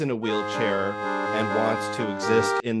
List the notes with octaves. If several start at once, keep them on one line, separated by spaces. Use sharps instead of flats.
A#4
G#2 G#4 C5
G3 D4
G#2
G3 D4
G#2
G3 D4
G#2
G3 D4
G2 G4 A#4